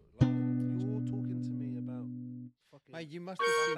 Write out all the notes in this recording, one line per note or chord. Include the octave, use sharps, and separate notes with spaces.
B2 B3 D4
A#4 C#6 G6 C#7